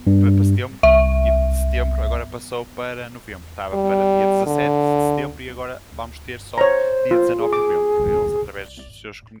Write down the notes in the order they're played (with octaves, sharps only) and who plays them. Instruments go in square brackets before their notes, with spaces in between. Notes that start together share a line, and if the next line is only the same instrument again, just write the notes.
[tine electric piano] G2
[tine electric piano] C2 [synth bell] E5
[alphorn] G3
D3
[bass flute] C5 [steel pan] C#5 A#5
[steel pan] F4
[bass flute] G#4
[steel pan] D6